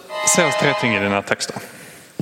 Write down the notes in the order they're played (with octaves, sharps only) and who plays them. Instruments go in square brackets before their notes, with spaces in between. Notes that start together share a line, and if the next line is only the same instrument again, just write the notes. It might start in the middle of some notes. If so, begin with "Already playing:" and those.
[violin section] D#5 E5 G#5 A5 B5 C6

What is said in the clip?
ser vi tre ting i denne teksten.